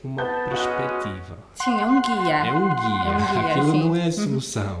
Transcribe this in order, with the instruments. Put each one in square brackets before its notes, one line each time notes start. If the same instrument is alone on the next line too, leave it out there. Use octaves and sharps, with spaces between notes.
[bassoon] B3 [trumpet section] A5 [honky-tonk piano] G6
[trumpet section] G#3 C#4 D#5 [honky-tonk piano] F#4 F#5
[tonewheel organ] F#5 C6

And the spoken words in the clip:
uma perspectiva. Sim, é um guia. É um guia. É um guia aquilo sim. não é a uhum. solução.